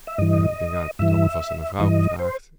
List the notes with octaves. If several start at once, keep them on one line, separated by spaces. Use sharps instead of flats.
E5
G2 E3 D#5
G2 E3 E5
G2 E3 D#5
C5